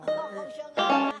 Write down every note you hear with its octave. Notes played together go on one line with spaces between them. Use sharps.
D#5
G#3 F4 G4
C#4 A5